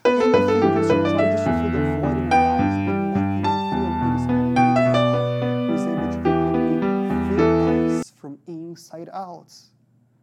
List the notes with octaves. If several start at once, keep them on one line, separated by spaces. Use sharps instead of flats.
B3 B4
A4
G2 B4
A4
E3 G4
A4
G2 B4
D5
A3 E5
E2
D3
E2
B3 G5
G2
G3
G2
G3 A5
E2
B2
B3
B2 G5
E5
B2
D5
B3
B3
G3
E2
E3 G4
B3
G3
E2
E3 A4
B3